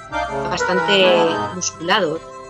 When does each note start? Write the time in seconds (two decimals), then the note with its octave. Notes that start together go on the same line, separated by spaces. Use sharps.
0.12 D4 D#4 F5 D6 G6
0.29 C#3 A3
0.59 A#4 B4
0.74 E3 A#4 B4
1.00 D3 G#3 A3 B3 D4 E4
1.26 B2 G#3 D#4 G6